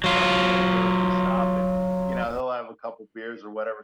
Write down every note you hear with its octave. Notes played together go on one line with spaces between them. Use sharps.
F#3 F4